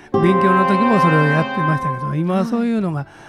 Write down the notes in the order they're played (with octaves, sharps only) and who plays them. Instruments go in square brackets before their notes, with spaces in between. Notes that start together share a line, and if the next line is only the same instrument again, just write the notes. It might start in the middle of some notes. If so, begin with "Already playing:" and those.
[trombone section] C#3 C4 [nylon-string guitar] G4 [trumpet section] C5